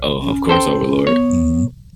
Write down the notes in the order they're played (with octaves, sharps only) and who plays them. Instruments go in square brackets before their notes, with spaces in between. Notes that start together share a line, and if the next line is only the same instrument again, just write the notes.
[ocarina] C#4
[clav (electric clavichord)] A4 C5 G5
[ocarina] C#4
[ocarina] B3 [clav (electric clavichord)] C#5